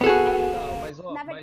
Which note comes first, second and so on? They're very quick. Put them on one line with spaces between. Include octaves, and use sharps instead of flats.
B3 A4 G#4 F#4